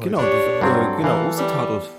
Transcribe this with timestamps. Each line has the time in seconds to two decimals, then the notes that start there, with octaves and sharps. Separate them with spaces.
0.18 D4 G4 C#5
0.61 G2 F#3 C4 A4
1.04 E3 A#3
1.37 G3